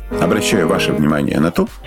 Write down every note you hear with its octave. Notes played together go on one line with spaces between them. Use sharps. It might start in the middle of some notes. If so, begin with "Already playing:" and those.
G#3 B3
B3
B3
D#3